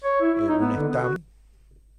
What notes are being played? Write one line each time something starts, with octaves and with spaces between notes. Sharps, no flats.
C#5
E4
E4
D#4
B3
D3
B3
F#4